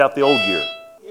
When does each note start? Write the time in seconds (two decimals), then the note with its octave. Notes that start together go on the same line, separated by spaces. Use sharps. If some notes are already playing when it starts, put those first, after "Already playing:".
0.22 E5